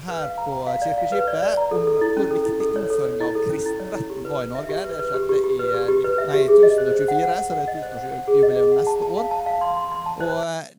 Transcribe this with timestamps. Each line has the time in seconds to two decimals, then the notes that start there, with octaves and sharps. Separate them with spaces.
0.08 B4
0.23 F5
0.38 A#5
0.52 A#5
0.67 F5
0.82 D5
0.98 F5
1.12 B4
1.28 D5
1.42 D5
1.57 A#5
1.71 A4
1.87 A4
2.01 E4
2.17 C#4
2.31 A4
2.46 E4
2.60 A4
2.76 C#5
2.90 A4
3.05 C#5
3.21 E4
3.35 A4
3.50 C#4
3.66 E4
3.80 C#5
3.95 E4
4.10 G4
4.25 B4
4.40 B4
4.55 E5
4.69 G4
4.84 B4
4.99 B4
5.14 G4
5.29 G4
5.44 G4
5.59 B4
5.74 G4
5.88 G4
6.04 B4
6.18 E5
6.34 G4
6.48 G#4
6.63 D#5
6.78 C5
6.93 C5
7.08 F#5
7.23 F#5
7.38 F#5
7.52 F#5
7.67 D#5
7.83 C5
7.97 F#5
8.12 F#5
8.28 G#4
8.43 D#5
8.57 G#4
8.71 F#5
8.87 A5
9.02 A5
9.17 F5
9.31 A5
9.46 F5
9.61 C6
9.77 C6
9.92 C6
10.06 A5
10.20 C5